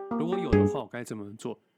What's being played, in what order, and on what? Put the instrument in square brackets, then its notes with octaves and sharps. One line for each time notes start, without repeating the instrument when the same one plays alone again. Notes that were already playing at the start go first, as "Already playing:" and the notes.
Already playing: [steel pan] G4
A#3
G4
[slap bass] G2 [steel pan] G#4